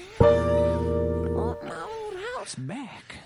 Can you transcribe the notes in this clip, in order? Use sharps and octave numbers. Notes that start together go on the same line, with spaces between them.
E2 A#2 A#4 D5